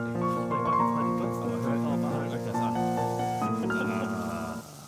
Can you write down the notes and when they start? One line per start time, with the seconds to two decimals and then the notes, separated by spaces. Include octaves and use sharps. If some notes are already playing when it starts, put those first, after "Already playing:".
Already playing: A#2 F6
0.15 F3
0.22 C#6
0.36 A#2
0.51 C6
0.58 A#3
0.65 C#6
0.73 C6
0.80 A#2 A#5
1.02 F3
1.23 A#2
1.45 A#3
1.67 A#2
1.89 F3
2.10 A#2
2.32 A#3
2.54 A#2 A5
2.75 F3 F#5
2.97 A#2 A5
3.19 A#3 F#5
3.42 A2 D#6
3.63 F#3
3.70 F6
3.84 A2